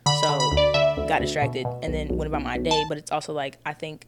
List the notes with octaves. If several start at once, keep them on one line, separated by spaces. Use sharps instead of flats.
D3 B5
B5
D3
B5
D2
D5
D3 E5
D2
D2
B2
B2
B1
B1
B1
B1
A5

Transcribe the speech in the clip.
So got distracted and then went about my day. But it's also like I think